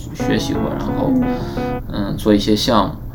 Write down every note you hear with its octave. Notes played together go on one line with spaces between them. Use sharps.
C#3 B3
E3
C#2 A3
C#2
C#3 B3
E3
C#2 B3
C#2
C#3 B3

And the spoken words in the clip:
学习过，然后嗯做一些项目。